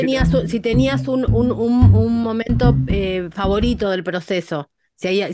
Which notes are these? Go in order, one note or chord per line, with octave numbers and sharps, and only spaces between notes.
E3
C3
A2
G2
A#2
C3
E3
G3
E3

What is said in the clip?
tenías, un- si tenías un, un, un, un momento eh, favorito del proceso, si hay,